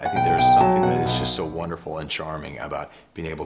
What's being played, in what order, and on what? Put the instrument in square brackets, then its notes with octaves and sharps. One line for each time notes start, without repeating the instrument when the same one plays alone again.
[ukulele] F#5
[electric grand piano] B1 [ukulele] G5
[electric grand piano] B1 [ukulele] G5
[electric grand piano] F#3 [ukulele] A5
[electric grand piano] B2 [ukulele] F#5
[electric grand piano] B1